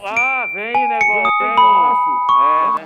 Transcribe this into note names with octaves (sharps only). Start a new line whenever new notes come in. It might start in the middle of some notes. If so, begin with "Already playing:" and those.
D7
G#5
C#7
D#6
B5
C#6